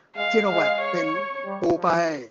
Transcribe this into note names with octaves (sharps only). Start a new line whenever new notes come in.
G#3 F5
G#3 F5
C#5
G3
F3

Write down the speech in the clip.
ซีโนแวคเป็นปูไป